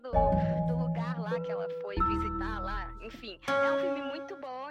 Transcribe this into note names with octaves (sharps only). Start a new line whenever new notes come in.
E3 C4 C#5 D#5 G#5
E3 F3
B4
D#1 E4 E6
C#4